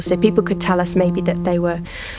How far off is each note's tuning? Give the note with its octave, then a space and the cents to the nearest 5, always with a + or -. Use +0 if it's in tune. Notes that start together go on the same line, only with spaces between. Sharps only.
F3 -10
F3 -10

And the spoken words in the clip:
So people could tell us maybe that they were